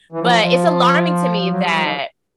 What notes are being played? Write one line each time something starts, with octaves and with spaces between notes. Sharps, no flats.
E3
F3
F3
F3
F#3
G3
F3
D#3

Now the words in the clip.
but it's alarming to me that